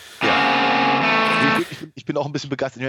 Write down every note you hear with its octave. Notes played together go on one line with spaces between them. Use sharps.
C#3 A#3 C4 F#4
E2 A3